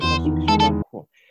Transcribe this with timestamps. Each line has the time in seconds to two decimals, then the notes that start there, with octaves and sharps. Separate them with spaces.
0.01 E2 C5
0.25 D#3
0.48 G#3 A4
0.60 A4